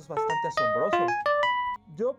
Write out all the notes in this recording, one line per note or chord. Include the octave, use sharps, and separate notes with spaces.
A4
A#5
D#5
F4
G#5
D5
B5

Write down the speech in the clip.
es bastante asombroso. Yo